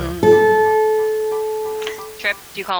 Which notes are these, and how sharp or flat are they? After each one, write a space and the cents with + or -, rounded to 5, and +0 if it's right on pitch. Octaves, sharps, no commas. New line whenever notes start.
A4 -25